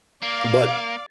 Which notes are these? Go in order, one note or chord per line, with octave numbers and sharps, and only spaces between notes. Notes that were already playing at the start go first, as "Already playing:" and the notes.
A#3 D5 F5 D6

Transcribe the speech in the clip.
But